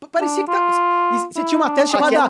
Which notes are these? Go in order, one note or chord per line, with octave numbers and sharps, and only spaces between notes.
D4
F4
E4
D4
C4